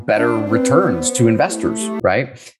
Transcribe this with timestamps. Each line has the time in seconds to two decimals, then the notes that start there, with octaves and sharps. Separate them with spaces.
0.17 D4 E5
0.21 D5
0.49 C4 C5
0.53 B4
0.81 B3 D5
0.87 C5
1.46 A3 G4
1.51 E4
1.79 G4